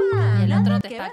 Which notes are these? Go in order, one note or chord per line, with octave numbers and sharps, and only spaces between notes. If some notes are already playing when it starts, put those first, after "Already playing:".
Already playing: G4
A2
G3
G3